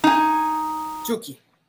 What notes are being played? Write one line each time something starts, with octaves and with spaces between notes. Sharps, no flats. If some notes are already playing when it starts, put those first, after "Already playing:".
D#4 G#5